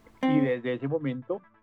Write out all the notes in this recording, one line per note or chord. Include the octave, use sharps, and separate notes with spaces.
C4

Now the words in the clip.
Y desde ese momento